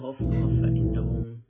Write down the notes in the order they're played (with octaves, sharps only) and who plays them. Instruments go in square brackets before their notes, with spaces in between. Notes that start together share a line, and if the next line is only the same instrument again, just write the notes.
[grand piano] B1 A2 E3
B1 A2 E3
B1 A2 E3